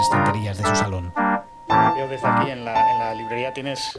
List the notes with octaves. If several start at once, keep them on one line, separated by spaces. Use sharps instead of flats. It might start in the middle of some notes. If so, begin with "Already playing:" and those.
Already playing: A#5
C#3 G3 D4 F4 A#4
G3 D4 A4 E5
G3 A#3 D4
A2 E3 A#3 C#4 G4 A5
A#2 G3 A#3 D4
A5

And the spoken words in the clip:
estanterías de su salón. Veo desde aquí en la, en la librería tienes,